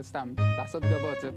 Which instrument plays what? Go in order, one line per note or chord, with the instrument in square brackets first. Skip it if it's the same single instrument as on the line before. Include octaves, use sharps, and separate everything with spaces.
[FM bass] G#2 [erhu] D#5
[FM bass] G#2 [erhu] C#5